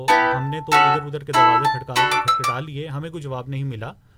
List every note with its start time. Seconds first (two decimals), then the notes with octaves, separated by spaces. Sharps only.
0.08 B3 E4 G4 A5
0.72 C#4 F#4 A4
1.33 A3 E4 A4 B5
1.65 A5
1.96 D4 F#4 A4 B5
2.11 D6
2.28 E6
2.44 D6